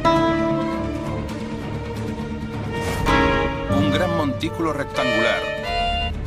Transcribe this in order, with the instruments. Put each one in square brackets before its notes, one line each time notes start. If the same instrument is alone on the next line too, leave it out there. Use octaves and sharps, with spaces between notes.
[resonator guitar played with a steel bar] E4
[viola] A#4
[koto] D#3 G#3 E4 [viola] C#4 A#4
[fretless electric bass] A1 G2 [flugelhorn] D5
[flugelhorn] A4
[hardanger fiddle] D5 D#5
B4 F5